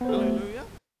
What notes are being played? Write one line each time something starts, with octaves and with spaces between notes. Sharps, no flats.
A3 B3 G4 A4 C5